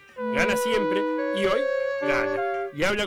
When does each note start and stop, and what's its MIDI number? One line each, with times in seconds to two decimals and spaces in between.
0.18 0.55 57
0.18 1.50 71
0.77 1.33 63
1.18 2.79 73
1.50 1.90 72
2.02 2.36 62
2.02 2.67 67
2.37 2.65 77